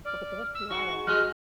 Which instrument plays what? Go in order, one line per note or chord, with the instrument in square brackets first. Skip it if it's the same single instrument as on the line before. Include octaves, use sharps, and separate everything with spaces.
[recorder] D5 [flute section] F6
[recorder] E6
[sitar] G#2 F#4 [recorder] C#6
[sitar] G3 D#5 [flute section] F#4 G#4 [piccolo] F6 [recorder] F#6